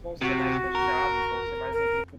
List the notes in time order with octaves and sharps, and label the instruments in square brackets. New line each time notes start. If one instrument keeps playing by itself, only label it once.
[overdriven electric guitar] C3 [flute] F#4
[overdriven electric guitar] A#4
[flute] A#4